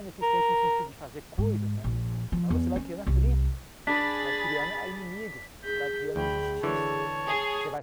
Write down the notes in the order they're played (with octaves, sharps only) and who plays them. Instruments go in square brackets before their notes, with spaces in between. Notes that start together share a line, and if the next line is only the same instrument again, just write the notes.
[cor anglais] A#4
[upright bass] G#2
A#1
F3
E2
C#4
C2
[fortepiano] D4 [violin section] G#4 B5 A6 [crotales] B6
[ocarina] G#4 [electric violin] G6 B6
[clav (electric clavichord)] D2 [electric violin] G5 B5
[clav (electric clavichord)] D3 E3 [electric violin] C#5 A5
[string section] G#4